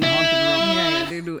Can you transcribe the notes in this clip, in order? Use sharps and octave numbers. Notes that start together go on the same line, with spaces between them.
E4